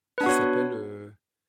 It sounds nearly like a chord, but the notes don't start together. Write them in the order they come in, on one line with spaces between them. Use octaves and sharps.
B4 D4 B3 F#4 C#5